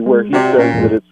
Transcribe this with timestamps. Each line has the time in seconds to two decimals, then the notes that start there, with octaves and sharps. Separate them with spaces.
0.06 G#3
0.33 C3 F#4 C5 D5
0.58 A#2 C#4 A#4
0.74 E2 G#2 G#3